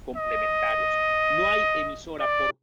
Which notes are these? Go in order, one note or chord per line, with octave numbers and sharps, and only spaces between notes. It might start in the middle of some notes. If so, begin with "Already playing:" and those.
D#5
D5